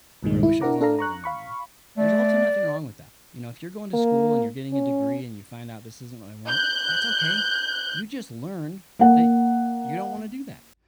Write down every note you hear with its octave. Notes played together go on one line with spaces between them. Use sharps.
C2 G2 A#2 D#3 G#3
E4
D4 E4 A#4 F#5 A#5 D6
D4 A4 F5 A#5
A#5 C#6 F#6
F5 B5 C#6
A3 D5
A#3
C#4
F#6 G6
A#3 F#5